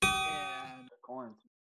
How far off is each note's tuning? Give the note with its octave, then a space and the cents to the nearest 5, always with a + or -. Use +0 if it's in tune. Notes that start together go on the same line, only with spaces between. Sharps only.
G4 -45 D#6 +0